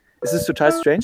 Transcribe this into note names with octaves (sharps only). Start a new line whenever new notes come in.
B4 D5
E4 E5 E6